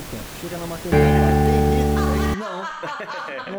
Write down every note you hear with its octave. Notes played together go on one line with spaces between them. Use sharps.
D2 G5 C7